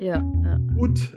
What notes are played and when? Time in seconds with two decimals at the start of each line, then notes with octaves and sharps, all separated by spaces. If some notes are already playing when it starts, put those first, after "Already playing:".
0.15 E2 C#4
0.34 E2
0.52 B2
0.71 E2
0.89 B2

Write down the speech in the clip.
ja, ja. Gut,